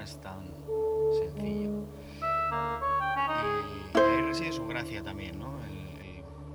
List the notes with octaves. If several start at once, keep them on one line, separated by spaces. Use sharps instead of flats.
A4
G#3
E5
A#3
C#5
G5
C#4
D#4
G#4
E4 C5